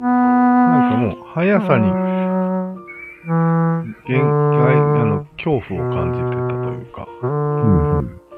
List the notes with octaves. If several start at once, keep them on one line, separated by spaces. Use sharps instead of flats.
B3
A3
F#3
E3
D3
B2
B2
D3